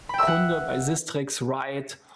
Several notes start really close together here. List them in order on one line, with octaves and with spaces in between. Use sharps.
B5 G5 E6 E5 F#5